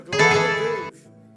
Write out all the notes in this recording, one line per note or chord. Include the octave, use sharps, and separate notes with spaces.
G#4
E3 A4
E3 G#4 A4